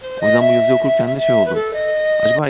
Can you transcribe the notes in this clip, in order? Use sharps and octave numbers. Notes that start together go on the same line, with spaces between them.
C5
D#5
E5
E5
B4
A4
D#5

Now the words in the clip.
O yüzden bu yazıyı okurken de şey oldum. Acaba